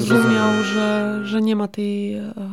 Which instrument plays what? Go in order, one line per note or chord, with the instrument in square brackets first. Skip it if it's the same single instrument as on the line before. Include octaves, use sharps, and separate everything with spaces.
[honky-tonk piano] C3 A3 [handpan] F#4 A#4 [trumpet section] G4 D#5 [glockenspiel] F6